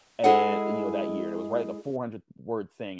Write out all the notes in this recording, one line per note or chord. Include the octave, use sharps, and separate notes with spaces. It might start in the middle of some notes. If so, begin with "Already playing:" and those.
G#3 E4 G#4 A4 D#5 F#5